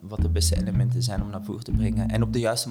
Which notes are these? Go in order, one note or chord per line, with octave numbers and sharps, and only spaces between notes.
E2 G3
E3 F#3
B2
G#3
A#1 A2